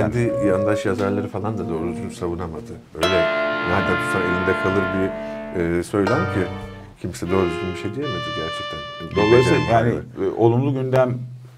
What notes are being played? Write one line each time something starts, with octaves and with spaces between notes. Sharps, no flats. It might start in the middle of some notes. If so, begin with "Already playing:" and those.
C#5
B3
A#3
A#2
A3 D4 F4 E5
G2 B3 D#4 A4 A#4 D5
F4 G#4
D5
A5 C6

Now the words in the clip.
kendi yandaş yazarları falan da doğru düzgün savunamadı. Öyle nereden tutsan elinde kalır bir e, söylem ki kimse doğru düzgün bir şey diyemedi gerçekten. Dolayısıyla yani e, olumlu gündem